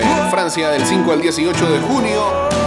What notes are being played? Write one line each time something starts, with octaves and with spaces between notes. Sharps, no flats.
B2 F#3 B3 D4 A5
B2 F#3 B3 E4
C3 E3 G3 B3 D4 G5
F#5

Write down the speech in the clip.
en Francia del 5 al 18 de junio,